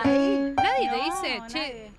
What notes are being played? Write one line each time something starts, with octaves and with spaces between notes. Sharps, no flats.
C#4
G5